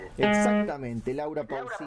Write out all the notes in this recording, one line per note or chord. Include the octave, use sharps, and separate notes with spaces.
G#3